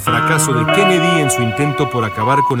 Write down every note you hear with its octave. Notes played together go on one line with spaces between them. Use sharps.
D#3 E6
F#4 D5 E5
B5